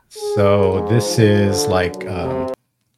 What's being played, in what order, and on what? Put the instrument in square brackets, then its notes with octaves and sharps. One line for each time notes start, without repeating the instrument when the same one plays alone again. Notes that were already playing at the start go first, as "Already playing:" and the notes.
[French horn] G#4
G#2
F3
D3
F#2
C3